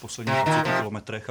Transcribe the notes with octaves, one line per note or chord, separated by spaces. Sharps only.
C3
A#2 D#3
C3 F3